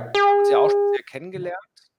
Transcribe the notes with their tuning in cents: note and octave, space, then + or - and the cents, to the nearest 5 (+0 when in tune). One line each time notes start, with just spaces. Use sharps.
G#4 -40